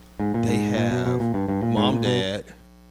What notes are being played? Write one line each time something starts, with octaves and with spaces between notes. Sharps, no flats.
G#2
A#2
G#2
A#2
B2
B2
A#2
G2
G2
A#2
G#2
A#2
B2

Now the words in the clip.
they have mom, dad,